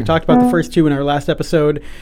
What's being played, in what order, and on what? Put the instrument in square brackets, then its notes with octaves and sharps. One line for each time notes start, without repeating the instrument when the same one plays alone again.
[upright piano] B3